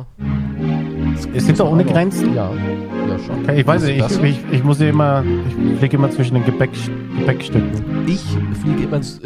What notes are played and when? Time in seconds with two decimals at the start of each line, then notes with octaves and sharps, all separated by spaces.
0.17 D#2 C#3 G#3
0.55 D#3 A#3 C#4 G4
0.93 D#2 D#3 A#3 C#4
1.31 D#3 G#3 C4
1.70 C#3 F3 C4
2.08 F3 A#3 D#4 G#4 C5
2.47 G2 G3 A#3 D#4 A#4
2.85 F3 A#3 C#4 G#4 C5
3.23 A#2 G3 C#4
3.61 A#2 F3 A#3 D#4
4.00 C#3 G3 A#3 C#4 G#4
4.39 D#3 G#3 C4
4.76 G#2 G3 A#3
5.15 F2 C3 F3 A#3 F4
5.53 A#2 G3 A#3 C#4
5.92 F3 A#3 D#4
6.31 F3 G#3 C4 G4 C#5
6.68 A#2 G3 C4
7.07 C#3 F3 C4 G4 A#4
7.45 D#2 C#3 G#3 D#4
7.83 C3 D#3 G#3 C4
8.22 G2 D#3 G#3
8.60 D#3 G#3 C4 F4